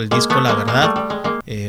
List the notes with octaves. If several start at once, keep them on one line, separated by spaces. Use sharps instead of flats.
G#3 A#3
A3 B3
G#3 A#3
G#3 A#3
G3 A3
G3
G#3
G#3 A#3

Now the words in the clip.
el disco, la verdad. Eh,